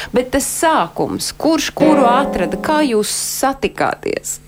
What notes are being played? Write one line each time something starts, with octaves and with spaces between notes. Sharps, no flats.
F#3 G#3 C4 D4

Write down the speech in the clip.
Bet tas sākums, kurš kuru atrada, kā jūs satikāties?